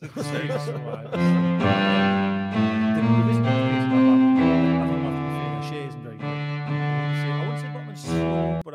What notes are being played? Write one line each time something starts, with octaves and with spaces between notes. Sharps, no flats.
D3
F2 F3
G2 G3
A2 A3
A#2 A#3
C3 C4
C3 C4
E2 E3
D3
D3
D3
E2 E3